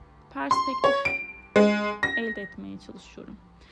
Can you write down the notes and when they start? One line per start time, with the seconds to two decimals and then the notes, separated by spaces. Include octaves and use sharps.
0.51 C6
0.84 C#5
1.05 D7
1.56 G#3
2.03 A#6